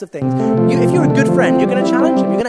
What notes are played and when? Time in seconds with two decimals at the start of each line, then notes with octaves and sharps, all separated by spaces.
0.22 C3
0.40 A3
0.57 F3
0.75 C3
0.93 D3
1.10 A3
1.28 F3
1.46 C4
1.64 G3
1.81 E4
2.00 C4
2.17 G3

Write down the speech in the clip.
of things, you, if you're a good friend, you're going to challenge them, you're going